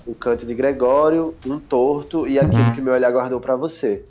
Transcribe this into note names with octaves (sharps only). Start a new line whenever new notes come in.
D#3
F#2
A#2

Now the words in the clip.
O Canto de Gregório, Um Torto e Aquilo que Meu Olhar Guardou para Você.